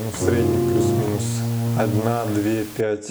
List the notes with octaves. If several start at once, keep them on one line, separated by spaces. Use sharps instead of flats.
F#2 C3 F#3 A#3 F4
G#2
A#2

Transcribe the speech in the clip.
Ну, в среднем плюс-минус Одна, две, пять.